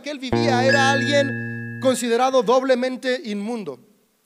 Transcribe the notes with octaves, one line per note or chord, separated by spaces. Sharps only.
A#2
G#6 A6 E7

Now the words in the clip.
que él vivía era alguien considerado doblemente inmundo.